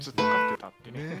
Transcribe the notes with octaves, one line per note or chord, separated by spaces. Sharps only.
A3 B4